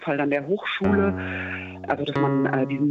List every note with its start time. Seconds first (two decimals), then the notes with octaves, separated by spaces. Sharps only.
0.84 F#2
2.15 C#3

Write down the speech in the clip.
Fall dann der Hochschule, also dass man äh, diesen